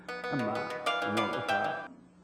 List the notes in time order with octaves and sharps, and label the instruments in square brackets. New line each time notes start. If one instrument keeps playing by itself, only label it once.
[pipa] B3
B3
B2
B3
B2
E3 D5 F5
E3
B3 D5 F5
E3
E3 E5 G5
E3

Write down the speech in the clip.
أما أمور أخرى